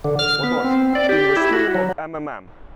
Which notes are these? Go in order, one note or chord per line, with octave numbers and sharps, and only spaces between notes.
D3
F6
B3
C4
D5
G4
E4
F#4
F#3